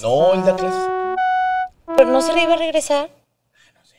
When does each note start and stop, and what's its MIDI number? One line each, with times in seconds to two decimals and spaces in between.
0.19 0.58 54
0.58 1.12 66
1.17 1.63 78
1.89 2.59 64